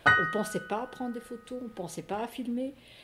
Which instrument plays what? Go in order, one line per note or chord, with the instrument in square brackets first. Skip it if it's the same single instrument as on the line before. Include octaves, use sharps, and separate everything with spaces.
[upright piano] D#6 F#6 A#6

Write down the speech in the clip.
on pensait pas à prendre des photos, on pensait pas à filmer.